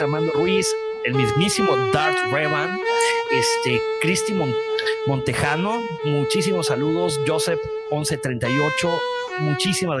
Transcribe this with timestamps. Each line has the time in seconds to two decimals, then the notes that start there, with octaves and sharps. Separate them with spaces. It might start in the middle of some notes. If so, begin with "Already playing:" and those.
Already playing: A4
1.13 G#4
1.56 G4
1.99 F#4
2.42 F#4
2.84 A#4
3.28 A#4
3.71 A4
5.44 A#4
5.72 A#4
6.01 A4
8.44 C5
8.87 B4
9.30 F#4